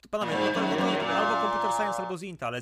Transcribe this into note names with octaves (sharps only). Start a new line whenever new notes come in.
A#2
G#2
F#2
F#2
A#2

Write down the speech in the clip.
To panowie, no to, no Ja- to ja tak- albo computer science, albo Zinta, ale